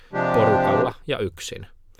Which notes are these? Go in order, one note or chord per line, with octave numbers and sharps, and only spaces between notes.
C3 F3 G#3 D4 G4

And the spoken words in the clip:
porukalla ja yksin.